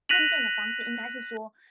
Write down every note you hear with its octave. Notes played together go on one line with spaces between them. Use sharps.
F#6 A#6 B6 D#7 F7 F#7